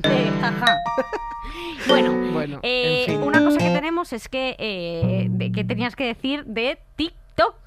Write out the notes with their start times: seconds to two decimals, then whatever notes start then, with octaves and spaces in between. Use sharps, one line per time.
0.04 D3 E3 G3 D#5
0.67 F5
0.86 A#5 D6
1.89 F#3 B3 A4 C5 A#6
3.08 G#3
3.34 D4
3.59 F3
5.02 A#2 F#3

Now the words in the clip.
De jaja. Bueno, Bueno, eh, en fin. una cosa que tenemos es que, eh, de- que tenías que decir de TikTok.